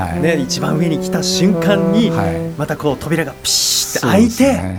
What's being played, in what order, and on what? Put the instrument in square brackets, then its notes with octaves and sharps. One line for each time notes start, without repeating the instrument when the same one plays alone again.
[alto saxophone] F3
F3
F#3
E3
E3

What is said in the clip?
ね、はい、一番上に来た瞬間に、はい、またこう扉がピシッて開いて